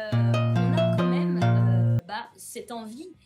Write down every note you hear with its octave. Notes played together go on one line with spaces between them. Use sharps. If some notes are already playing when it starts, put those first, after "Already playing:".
A#2
D#5
F3 F5
E5
F3 D#5
A#2 F5